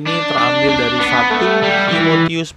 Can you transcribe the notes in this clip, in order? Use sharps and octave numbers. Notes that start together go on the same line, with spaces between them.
D4
D4
D4
B3
A3
G3
G3
E3